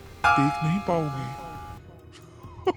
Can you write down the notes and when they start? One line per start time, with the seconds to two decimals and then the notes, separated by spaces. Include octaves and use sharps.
0.24 F5 G#5 D6 E6 F6